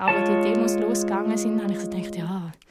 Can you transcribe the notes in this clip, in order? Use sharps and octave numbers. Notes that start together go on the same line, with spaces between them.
G#3 F4 C#5 A5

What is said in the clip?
Aber die Demos losgegangen sind, habe ich so gedacht, ja,